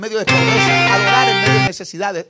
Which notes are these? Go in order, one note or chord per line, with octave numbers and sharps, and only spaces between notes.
C3 C5
A#4
A4
G4
F4
A#4
G4
C3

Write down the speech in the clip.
medio de pobreza, adorar en medio de necesidades,